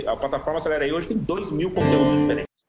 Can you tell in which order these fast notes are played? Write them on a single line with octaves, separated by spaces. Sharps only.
A3 D3 C4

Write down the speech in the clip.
A plataforma Acelera aí hoje tem 2 mil conteúdos diferentes.